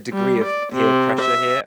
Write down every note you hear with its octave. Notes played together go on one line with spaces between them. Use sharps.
G3
D5
C3
E5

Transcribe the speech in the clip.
degree of peer pressure here,